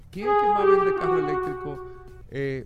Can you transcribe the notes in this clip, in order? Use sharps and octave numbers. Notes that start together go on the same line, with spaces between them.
G#4
G4
F#4